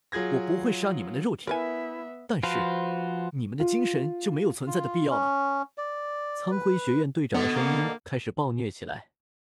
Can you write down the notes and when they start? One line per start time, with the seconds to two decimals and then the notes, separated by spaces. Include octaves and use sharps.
0.12 F#3 F4 G#4 G#6 A#6
1.47 B3 E4 A#4 B4 E5 G#5
2.43 F3 F#4 B4 C5 F5
3.60 F4
4.67 F4
5.10 C#4
5.78 D5
6.51 B4
7.35 B2 D3 B3
7.55 A#3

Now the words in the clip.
我不会杀你们的肉体，但是你们的精神就没有存在的必要了。苍辉学院队长的声音开始暴虐起来。